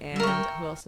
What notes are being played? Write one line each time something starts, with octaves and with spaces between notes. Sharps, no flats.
A#4 E5 G5 C#6